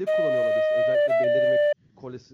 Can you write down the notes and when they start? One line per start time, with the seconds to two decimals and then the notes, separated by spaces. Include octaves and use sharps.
0.07 D#5
0.95 D5
1.09 E5
1.24 D5